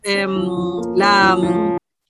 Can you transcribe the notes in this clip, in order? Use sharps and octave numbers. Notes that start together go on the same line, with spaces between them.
C#4
F3
F3
A#3
C#4
F3
F3